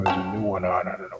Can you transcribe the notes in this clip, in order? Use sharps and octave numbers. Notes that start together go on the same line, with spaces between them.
C#4 G5 A5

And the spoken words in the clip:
There's a new one on. I don't know